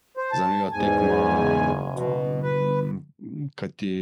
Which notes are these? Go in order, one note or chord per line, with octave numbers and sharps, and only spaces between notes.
C5
A5
E2 G#2 G#5
B2
B4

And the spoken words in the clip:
zanimiva tekma, kaj ti.